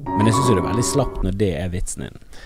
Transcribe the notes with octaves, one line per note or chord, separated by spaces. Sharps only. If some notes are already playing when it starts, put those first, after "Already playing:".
F#2 A#5
F#2 B5
C#6
G3